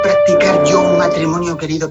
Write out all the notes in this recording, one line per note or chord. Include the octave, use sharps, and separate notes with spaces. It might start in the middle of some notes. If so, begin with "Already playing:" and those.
Already playing: D5
F2 C#3 F#3 A3 D4 D5